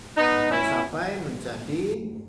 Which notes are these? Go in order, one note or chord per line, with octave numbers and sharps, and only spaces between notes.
B3 D#4
C#4 E4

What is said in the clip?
sampai-sampai menjadi